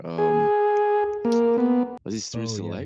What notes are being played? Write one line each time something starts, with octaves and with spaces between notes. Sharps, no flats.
G#4
A#3
B3